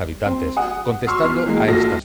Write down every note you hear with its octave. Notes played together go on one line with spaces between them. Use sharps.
C4
F#5 D#6
C6 C#6 E6 F6 C7
E2 B3 F6 C7
E3 G#3 A#3 C7
A#1 A2 F4 F#4 A4 A#6